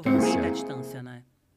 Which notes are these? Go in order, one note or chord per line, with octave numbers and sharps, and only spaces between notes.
G#3 A#3 C4 E4 G#4